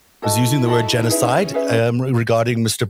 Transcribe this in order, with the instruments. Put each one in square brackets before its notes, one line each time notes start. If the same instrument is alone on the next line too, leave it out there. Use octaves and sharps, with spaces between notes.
[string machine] E4 [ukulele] F#4 A4 D#5 A5
[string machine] D#4 [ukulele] F#4 A4 D#5 A5
[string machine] C#4 [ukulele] G#4 B4 E5
[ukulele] G#4 B4 E5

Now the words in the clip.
was using the word genocide um, regarding Mr.